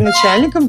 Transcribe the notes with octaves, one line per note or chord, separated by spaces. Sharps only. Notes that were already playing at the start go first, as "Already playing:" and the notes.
F5 B5 C6 F6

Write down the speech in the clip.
начальником